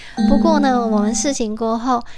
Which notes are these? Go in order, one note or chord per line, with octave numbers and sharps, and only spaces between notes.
G#3 A#3 G5